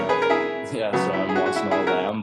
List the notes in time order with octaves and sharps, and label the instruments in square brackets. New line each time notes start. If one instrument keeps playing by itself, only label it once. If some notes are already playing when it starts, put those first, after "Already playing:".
Already playing: [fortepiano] E2 B2 A#4 C#5
G#4 B4
A#4
E4 G#4
C#3 F#3 B3 F#4
E4
G#4
F#4
F#4
E4
E4 G#4
F#4 A#4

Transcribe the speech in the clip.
Um, yeah, so I'm watching all them.